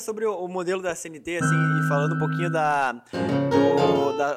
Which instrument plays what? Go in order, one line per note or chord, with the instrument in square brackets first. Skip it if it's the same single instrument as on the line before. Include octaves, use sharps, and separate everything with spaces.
[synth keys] D#3 C4 E6 F#6 G6
[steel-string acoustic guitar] F#2 F3 G#3
C#3 F3
F3 C#4 A#4
F#2 D#3 F3 A4 F5
A4